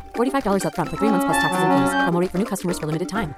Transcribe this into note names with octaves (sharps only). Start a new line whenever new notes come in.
E6
C#4
A5
F#3
C#4
G6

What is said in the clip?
$45 up front for 3 months plus taxes and fees. Promo rate for new customers for limited time.